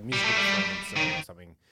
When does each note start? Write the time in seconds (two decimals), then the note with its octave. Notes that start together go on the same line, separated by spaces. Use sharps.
0.12 G3
0.25 A3
0.37 G3
0.97 D#3